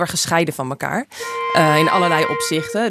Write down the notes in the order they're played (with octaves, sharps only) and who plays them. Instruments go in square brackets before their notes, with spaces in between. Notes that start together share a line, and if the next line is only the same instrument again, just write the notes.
[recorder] A#4 [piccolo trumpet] C6